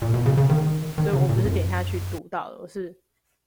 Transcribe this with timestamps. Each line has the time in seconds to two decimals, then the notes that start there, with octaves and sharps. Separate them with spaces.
0.02 A#2
0.14 B2
0.26 C#3
0.37 C#3
0.49 D#3
0.98 D#3
1.13 C#3
1.29 A#2
1.45 F#2